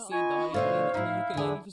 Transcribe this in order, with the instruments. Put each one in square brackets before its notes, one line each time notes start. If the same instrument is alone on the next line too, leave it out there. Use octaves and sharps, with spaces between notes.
[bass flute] F4 [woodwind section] D#5 B5 C#6 [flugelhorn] G#5
[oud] B2 D3 A3 [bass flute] C5 [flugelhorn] C#5 [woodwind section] F5
[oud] A2 D#4 [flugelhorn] E4
[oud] E2 G#4 [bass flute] D3